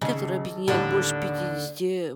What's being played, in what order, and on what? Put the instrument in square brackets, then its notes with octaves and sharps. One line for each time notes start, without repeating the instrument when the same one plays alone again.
[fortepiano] G#1 [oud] C#3
[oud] D#2 D3 [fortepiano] A2 G3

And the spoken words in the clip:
которое объединяет больше 50